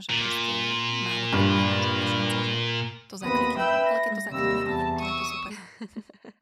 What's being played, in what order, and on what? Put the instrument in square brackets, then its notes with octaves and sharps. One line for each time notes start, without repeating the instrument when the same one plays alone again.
[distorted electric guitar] A#2
[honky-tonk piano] G2
[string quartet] D#2 B3 C4 B4 D#6 A#6
B4 E5 G5 B5 E6 G6
A#6
D#2 C3 G3 E6 A#6
E2 A5
C#6 D#6 E6